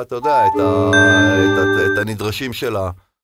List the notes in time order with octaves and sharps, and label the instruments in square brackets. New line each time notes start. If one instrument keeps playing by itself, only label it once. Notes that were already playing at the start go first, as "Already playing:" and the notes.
[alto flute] A5
[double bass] G#2 D4 [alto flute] G#4
[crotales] G6
[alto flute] G4